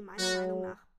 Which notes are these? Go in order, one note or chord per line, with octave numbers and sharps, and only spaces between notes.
F#3 F#4